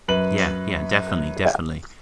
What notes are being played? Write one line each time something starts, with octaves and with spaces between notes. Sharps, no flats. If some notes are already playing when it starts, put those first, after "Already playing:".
F#2 B4 F#7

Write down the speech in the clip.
Yeah yeah definitely definitely.